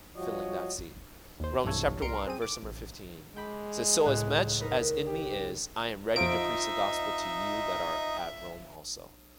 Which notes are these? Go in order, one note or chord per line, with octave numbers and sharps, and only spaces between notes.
F3 G3 F#4 C#5 D#5
D#2 C5
B1 G2 C3 E3 A4 C#5
C2 G3 A#4 C6 C#7 D7
C4 G#4 D#7
D6
A1
G#3 G5 B5 D6
C#2 A2 F#6
D#4 A#4 B4
G4
F2 D#4 F4 A4 C5 D#5 E5 D7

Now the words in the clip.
filling that seat. Romans chapter 1, verse number 15 says, So as much as in me is, I am ready to preach the gospel to you that are at Rome also.